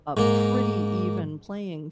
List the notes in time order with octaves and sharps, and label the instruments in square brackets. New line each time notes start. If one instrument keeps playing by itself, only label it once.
[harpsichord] G#2 A#3